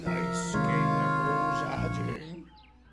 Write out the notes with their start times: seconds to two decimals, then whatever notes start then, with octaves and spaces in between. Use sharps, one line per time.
0.07 F3 A#4 E5
0.54 C3 D#3 G#3 F4 C#5 F5
1.77 A#1 C#6